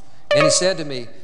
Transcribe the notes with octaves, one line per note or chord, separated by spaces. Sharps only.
D5
C#5 D#5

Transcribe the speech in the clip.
And he said to me,